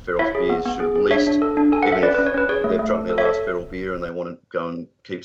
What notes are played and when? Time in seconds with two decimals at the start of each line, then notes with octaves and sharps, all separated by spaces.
0.19 E4 C#5 E5
0.35 G#4
0.50 B3
0.66 B3
0.80 G#4
0.95 G#4
1.11 D4 C#5 E5
1.27 D4
1.42 A4
1.57 D4
1.72 A4 G#5
1.83 A4 F#5
1.92 E5
2.03 C#4 B4 D5
2.15 B4
2.18 C#4
2.27 C#5
2.34 C#4 B4
2.49 G#4 C#5
2.64 A3
2.79 A3
2.95 A4
3.10 A4
3.18 C#5 E5
3.25 A4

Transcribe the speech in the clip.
Feral's beers should at least, even if they've drunk their last feral beer and they want to go and keep